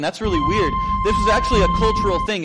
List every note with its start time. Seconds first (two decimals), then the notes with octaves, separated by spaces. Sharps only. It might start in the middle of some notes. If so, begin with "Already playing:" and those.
0.24 E3 C6
0.46 D3
0.68 G3
0.89 G3
1.10 F3
1.31 E3
1.52 F3
1.74 G3
1.96 B3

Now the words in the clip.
That's really weird. This was actually a cultural thing.